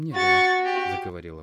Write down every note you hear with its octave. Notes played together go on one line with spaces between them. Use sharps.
F#4 C#6 A6
G4